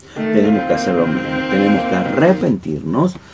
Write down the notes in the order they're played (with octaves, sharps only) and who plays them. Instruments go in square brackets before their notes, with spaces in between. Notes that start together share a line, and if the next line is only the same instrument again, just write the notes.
[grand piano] D#3 [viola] A3
[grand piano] F4
[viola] C4
[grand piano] A#3
D#3
D#3
F4
A#3
D#3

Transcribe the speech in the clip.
Tenemos que hacer lo mismo. Tenemos que arrepentirnos,